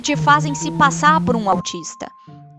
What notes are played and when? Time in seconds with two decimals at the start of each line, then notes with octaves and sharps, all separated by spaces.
0.14 D#3
0.23 D3
0.32 D#3
0.61 E3
1.06 F3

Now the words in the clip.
te fazem se passar por um autista